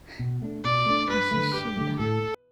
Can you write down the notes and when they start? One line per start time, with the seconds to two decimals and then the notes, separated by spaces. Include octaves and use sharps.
0.19 B2
0.42 A3 D4
0.64 B2 D5
0.86 A3 D4
1.09 G2 B4
1.31 D3 A3
1.54 G2 G4
1.77 D3 A3
2.00 A2 A4